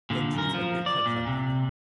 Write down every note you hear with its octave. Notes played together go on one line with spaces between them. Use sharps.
A#2 D3
F#2 A#4
F3
D5
A#2
C3